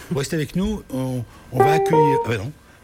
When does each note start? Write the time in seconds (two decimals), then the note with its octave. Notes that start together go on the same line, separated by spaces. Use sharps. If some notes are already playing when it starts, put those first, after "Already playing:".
1.60 G4
1.93 A#4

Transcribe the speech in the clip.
Vous restez avec nous. On, va accueillir. Ah ben non.